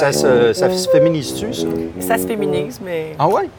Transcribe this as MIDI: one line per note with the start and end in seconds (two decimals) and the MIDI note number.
0.10 0.42 38
0.56 0.80 54
0.85 1.08 72
1.23 1.54 36
1.57 1.86 40
1.94 2.26 42
2.37 2.63 50